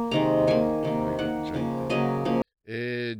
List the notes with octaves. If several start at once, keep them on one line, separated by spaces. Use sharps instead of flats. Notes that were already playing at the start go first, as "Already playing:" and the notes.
Already playing: A#3
C3 D#3 G#3 A#5
D#3 A#3 G#5
C3 D#3 A#3
D#3 A#3 F#5
C#3 F3 A#3
C#3 F#3 A#3 D#5
C#3 F3 A#3